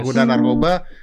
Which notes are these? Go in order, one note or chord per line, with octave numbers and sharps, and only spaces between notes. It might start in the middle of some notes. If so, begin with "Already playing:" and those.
A#3
D4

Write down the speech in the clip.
Pengguna narkoba